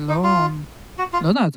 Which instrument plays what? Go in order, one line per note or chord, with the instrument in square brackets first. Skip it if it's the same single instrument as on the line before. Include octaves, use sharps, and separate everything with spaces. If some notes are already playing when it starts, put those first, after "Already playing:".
[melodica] D#4
F4
F#4
F4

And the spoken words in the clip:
לא... לא יודעת,